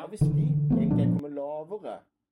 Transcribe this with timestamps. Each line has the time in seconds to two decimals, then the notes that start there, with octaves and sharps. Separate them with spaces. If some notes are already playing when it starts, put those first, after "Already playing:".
0.21 D3 E3
0.70 F3 A3 B3
0.91 A#2 F3 F#3 D4